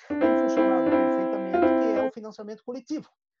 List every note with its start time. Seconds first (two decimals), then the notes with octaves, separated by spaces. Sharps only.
0.10 D4
0.21 C4 E4
0.57 C4 E4
0.86 D4
0.91 C4 E4
1.53 F4
1.62 C4 E4
1.96 C4